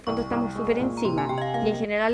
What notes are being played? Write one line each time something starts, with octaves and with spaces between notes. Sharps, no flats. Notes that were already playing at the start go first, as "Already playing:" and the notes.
C2 C#6
C2
G#3
A#2
A#5
C3 C6
G#5
C3 G5
D#5
F5
A#3 F5